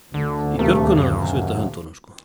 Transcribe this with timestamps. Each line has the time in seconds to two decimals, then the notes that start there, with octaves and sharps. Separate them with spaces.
0.14 D2 D3
0.59 D#1 C3 A3 A#4
0.97 F#2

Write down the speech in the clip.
Í björguna svita hundunum sko.